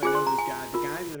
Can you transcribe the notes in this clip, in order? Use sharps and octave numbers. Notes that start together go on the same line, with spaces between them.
F4 G#4 C5 G#5
C6
A#5
G#5
F4 A#4